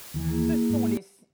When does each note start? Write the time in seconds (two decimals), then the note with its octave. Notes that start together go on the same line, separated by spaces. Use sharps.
0.14 D#2 E3
0.29 A#3 E4 G#4
0.70 G#2